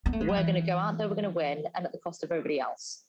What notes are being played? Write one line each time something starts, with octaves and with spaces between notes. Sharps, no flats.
B3
A3
G#3
F#3
E3